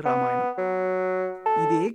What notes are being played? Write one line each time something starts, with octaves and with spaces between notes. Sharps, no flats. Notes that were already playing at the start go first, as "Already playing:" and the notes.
B3
F#3
A4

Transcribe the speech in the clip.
ராமாயணம். இதே